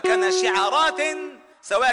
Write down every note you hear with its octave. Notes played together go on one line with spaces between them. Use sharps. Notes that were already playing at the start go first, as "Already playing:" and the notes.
F#4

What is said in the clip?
كان شعارات سواء